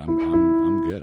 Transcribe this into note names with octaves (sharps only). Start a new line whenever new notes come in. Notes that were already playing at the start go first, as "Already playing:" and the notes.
E4
E4